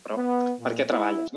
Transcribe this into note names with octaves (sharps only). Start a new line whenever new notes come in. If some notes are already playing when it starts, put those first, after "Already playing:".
B3
A#2
E4